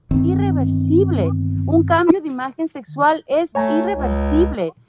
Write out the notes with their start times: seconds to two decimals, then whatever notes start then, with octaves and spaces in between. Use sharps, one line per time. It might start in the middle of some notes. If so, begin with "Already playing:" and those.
0.11 G1 D#3 C4
3.55 A3 C#5 G#5 A#5
3.91 C#2